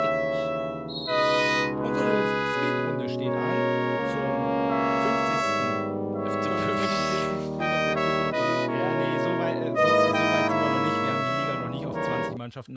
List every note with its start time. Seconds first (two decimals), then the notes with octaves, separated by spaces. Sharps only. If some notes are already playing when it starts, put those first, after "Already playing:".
Already playing: D#2 C#3 E3 C#5 E5
1.08 C#2 B2 G#3 D#4 B4 D#5
1.80 G#4 B4
2.52 B2 G#3 C#4
3.25 A#4 C#5
3.98 C#2 B2 A#3 C#4
4.70 C#5 E5
5.42 G#2 D#3 G3 B3
6.14 C#5 E5
6.87 D#2 D#3 G3
7.60 D#5 G5
7.96 C#5 E5
8.32 B2 G#3 C#4 E4 B4 D#5
8.68 A#4 C#5
9.76 G#2 D#3 A#3 E4 B4 D#5
10.13 D#5 G5
10.50 C#5 E5
11.22 D#2 C#3 E3 G3
11.94 A#4 C#5